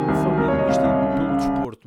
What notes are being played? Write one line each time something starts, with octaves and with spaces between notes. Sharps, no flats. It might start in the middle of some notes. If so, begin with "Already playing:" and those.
Already playing: C3 D#3 G#5
C2
F#3
C2 A#4
C#5
C2
D#5
C2 F5
C2
C#3
C#3
C#3 F5